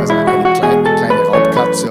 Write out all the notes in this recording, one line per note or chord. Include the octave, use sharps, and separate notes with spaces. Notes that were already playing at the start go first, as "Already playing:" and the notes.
Already playing: E2 B2 G#3
E4
F#4
F#4
E2 B2 G#3 G#4
A4
B4
F#2 E3 A3 C#5
B4